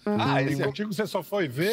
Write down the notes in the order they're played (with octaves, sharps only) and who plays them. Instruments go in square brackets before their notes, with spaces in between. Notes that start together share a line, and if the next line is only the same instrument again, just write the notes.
[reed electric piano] G#3
A2
C#3